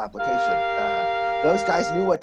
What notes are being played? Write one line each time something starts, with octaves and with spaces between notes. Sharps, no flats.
G4 A#4 F5